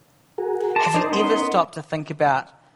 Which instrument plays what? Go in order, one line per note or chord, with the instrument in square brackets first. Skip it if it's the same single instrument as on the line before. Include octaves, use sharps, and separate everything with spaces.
[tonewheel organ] F#4 G#4 A#4
[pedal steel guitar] A5 [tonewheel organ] C6 D6 A#6
[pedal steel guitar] D4 G#4 C5 [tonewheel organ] D#4 A#4 D#5
[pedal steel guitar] B3 C#4 C6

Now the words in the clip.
Have you ever stopped to think about